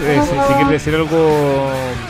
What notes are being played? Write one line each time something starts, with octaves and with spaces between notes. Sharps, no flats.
B3
D4
F3
C#4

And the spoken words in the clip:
eh, si, si quieres decir algo,